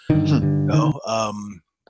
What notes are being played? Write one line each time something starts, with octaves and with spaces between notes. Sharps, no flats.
G2 D3 D#3
G2 D3
D3 D#3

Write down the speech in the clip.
Hmm. You know, um,